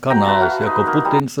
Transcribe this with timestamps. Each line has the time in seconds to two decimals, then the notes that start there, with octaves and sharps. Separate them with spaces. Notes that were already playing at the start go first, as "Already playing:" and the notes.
0.10 F#4 G5 A#5
0.25 B4 E5 A5 C#6
0.40 F#4 F5 F#5
0.62 D#4 B4
0.86 A#3 D#4
1.05 G3 A#5